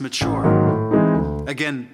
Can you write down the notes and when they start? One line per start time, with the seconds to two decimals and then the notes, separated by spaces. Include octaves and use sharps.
0.21 A1
0.44 G#2 D#3 F#3 A#3
0.67 A2
0.91 E3 G#3 C4 D#4
1.14 D2